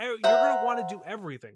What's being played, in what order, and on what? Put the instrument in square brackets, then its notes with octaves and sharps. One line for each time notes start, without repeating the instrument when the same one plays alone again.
[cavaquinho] C5 E5 F#5 A#5